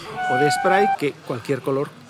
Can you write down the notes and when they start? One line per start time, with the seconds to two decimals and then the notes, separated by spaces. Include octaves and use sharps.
0.17 F#5
0.56 G5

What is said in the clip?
o de spray que cualquier color